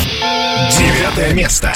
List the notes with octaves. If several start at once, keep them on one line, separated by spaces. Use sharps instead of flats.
B3 C5 F5 A5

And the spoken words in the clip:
Девятое место.